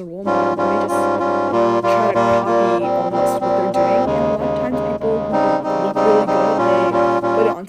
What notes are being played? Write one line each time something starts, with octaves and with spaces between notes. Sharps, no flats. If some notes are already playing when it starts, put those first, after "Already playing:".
G#2 G3 C#4 F4
G#2 G3 C#4 F4
G#2 G3 C#4 F4
G#2 G3 C#4 F4
A#2 G3 A#3 F4
A#2 G3 A#3 F4
A#2 G3 A#3 F4
A#2 G3 A#3 F4
A#2 G3 C4
A#2 G3 C4
A#2 G3 C4
A#2 G3 C4
D#2 C#3 G#3
D#2 C#3 G#3
D#2 C#3 G#3
D#2 C#3 G#3
C#3 G3 C4 D#4
C#3 G3 C4 D#4
C#3 G3 C4 D#4
C#3 G3 C4 D#4
A#2 G3 C#4 F4
A#2 G3 C#4 F4
A#2 G3 C#4 F4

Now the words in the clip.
a role model. Let me just try to copy almost what they're doing. And a lot of times people who look really good they put it on